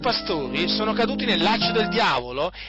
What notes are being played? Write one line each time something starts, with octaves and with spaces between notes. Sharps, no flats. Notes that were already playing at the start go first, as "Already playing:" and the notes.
Already playing: D#3 G#3 C#4
E5
D#3 G#3 C4
F3 G#3 B3 F5
F5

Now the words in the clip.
pastori sono caduti nel laccio del diavolo